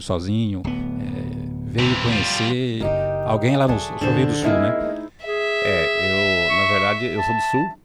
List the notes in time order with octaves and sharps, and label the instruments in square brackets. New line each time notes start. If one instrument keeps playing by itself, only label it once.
[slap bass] D1 B3
[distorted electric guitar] C3 E3
G3 F4
[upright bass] F#1 [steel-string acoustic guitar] A#3 D#4 G4
[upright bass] D2 F#3 [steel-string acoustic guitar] A3 D4 G#4
[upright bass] F2 A2 [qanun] D3 C5
[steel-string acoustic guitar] F2 G#3 A#3 [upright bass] C4 [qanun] D#4 E4 G#4
[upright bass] A3
[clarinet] G#4 [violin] E5
[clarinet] C#6
A5